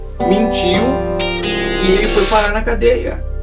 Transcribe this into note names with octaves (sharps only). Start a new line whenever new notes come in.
G3 B3
F3 C4
A#4
C2 G#3
G3 C#5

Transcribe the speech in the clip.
mentiu e ele foi parar na cadeia